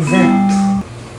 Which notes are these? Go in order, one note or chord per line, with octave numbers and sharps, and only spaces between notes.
B3
E4
G3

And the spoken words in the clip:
vento.